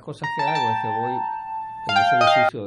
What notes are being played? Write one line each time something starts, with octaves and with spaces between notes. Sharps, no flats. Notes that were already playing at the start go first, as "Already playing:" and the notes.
A#5
A5
G5
A5
F5
G5
D#5
F5